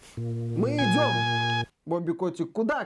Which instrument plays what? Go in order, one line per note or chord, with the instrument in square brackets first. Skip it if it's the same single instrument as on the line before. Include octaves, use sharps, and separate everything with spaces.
[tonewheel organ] A#2
[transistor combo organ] G#5